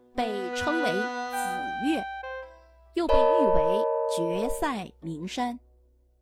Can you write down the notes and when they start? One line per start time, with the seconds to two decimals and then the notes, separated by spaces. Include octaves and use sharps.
0.17 B3
0.52 B4
1.34 G5
2.23 C5
3.09 A#4 C#5 D#5 A5 B5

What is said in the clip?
被称为紫岳，又被誉为绝塞名山。